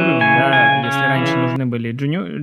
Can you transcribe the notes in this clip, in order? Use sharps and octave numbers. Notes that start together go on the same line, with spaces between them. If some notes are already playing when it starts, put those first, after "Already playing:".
Already playing: E3 C#4
C#3 G#5
C#3 G#5
C#4
E3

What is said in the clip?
уровень, да, если раньше нужны были джуни...